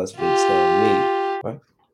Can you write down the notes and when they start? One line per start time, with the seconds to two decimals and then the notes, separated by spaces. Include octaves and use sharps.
0.17 F4 G4